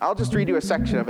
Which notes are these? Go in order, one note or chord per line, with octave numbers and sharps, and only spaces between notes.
B2
D3 G3 A3
C#4
G3
C2 A3 B3
F3 G#3